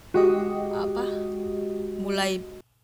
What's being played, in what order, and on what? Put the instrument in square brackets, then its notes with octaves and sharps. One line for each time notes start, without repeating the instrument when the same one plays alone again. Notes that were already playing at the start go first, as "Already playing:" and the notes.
[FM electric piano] G#3 G4 D#5 [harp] F#4